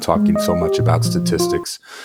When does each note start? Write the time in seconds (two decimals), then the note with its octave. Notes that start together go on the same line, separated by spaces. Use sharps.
0.15 G#3
0.36 D#5
0.62 G4
0.80 A#2
1.05 F3
1.40 F4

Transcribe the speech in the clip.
talking so much about statistics.